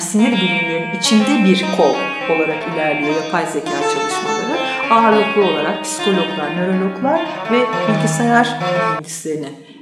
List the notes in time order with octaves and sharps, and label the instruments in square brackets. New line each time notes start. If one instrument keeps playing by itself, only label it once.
[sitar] A#3
A#3
C#4
C4
D#4
D#4
C#4
C4
A#3
A3
A#3
F4
D#4
F4
A4
A4
F#4
A4
C4
C#4
C#4
C#4
D#4
F4
D#4
D#4
F4
D#4
C#4
F4
D#4
F#3
A3
F3
D#3
F3
A3